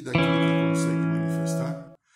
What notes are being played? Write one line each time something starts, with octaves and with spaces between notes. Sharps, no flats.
E3 C#4